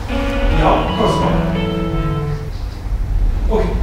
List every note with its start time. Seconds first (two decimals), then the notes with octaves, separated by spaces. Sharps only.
0.10 A#3 B3 C#4
0.49 D#3 A#3 C#4
0.89 E3 F#3 B5
1.21 E2
1.55 A4
1.91 D3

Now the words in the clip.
Já, hvað er það? Ok,